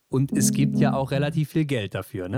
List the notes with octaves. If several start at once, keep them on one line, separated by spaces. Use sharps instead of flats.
C#2
C#3 G#3 B3
C#2
C#3 G#3 B3
D#2
C#3 E3